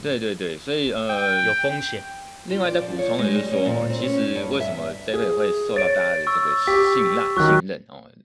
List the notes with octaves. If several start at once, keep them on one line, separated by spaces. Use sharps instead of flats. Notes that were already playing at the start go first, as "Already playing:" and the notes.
G5
F4
D5
F3
C#5
G#3
G3
C#4
A#2
C4
C#4
G2
E5
G#4
C#5 A6 D7
C#6 E6
G4 B6
D#3 F#3 C#6 F#6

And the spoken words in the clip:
对对对，所以呃有风险。另外再补充，的就是说哦，其实为什么 JPEX 会受到大家的这个信赖信任哦，